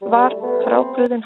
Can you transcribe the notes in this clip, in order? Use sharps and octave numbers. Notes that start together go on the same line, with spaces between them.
G3
A3
B3
C4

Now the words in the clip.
var frábröðin